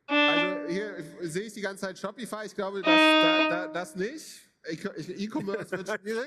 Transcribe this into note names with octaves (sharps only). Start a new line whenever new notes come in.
D4
D#4